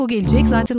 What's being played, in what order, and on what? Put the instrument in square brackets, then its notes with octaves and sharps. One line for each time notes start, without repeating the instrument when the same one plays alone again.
[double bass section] D2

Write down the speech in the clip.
o gelecek. Zaten